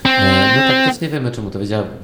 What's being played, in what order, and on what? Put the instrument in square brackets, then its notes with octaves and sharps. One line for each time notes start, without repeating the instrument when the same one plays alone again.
[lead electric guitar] C4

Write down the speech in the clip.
E, No tak, też nie wiemy czemu to wiedziała,